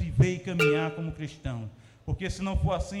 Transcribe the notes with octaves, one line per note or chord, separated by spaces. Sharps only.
A4 F6 D7 E7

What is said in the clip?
viver e caminhar como cristãos. Porque se não for assim,